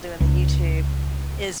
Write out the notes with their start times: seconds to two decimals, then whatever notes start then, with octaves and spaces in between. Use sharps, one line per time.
0.20 C#2